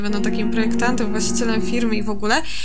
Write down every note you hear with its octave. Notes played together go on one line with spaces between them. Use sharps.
F#3 A#3
A#2
A#3
A#2
G#2 A#3
F#3
G#2
F#3 G#3
A#2
A#2
F#3
A#2
A#2